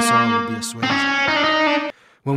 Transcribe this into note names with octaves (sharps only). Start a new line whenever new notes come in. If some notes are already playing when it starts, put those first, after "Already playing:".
Already playing: A#3
C4
C#4
D#4
D4
D#4
D4